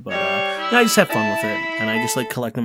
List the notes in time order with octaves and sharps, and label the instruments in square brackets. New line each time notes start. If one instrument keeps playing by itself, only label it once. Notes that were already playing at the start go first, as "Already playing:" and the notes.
[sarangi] G3 [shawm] C#5
[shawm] E4
[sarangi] E4 [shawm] A5
[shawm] B5
[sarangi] A4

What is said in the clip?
But uh, you know, I just have fun with it, and I just like collecting